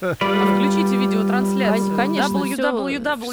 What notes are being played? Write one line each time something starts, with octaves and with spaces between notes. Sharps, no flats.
G3 F4 B4 D5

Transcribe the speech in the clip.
А включите видеотрансляцию. Кон- конечно, www.